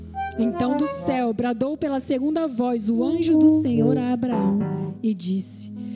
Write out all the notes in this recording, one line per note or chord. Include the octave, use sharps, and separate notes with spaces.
G5
C3
F4
D4
C#5
F3
E4
D#4
D3
D#2 F3 F#3 C#4 B4 A5
D#3 F#3 G3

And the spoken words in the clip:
Então do céu bradou pela segunda voz o anjo do Senhor a Abraão e disse: